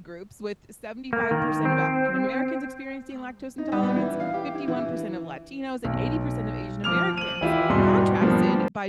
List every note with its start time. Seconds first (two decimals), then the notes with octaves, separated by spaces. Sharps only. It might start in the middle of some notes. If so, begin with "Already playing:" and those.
1.13 A#3
1.31 D#3
1.65 C4
3.58 D#4
3.72 G3
3.83 B3
3.96 E3
4.20 F5
4.34 G4
4.55 E4
4.68 E3
5.85 B1
6.84 F3 D6 F6 F7
7.18 D#7 F#7
7.41 E3 E4 F4 G4
7.69 E2 G#2 B2 G3 F#4 C6
8.21 F3 G3 A#3 B3 D4